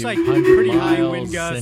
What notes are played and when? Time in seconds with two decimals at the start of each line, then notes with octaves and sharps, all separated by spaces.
0.15 E4
0.25 F#4
0.34 E4
0.44 F#4
0.72 E4
0.87 E4